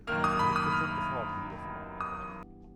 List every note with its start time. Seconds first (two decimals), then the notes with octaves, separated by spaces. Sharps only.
0.07 F#2 D#3 A#3 F6
0.24 D#6
0.39 B5
0.56 D#6
0.72 F6
2.01 D#6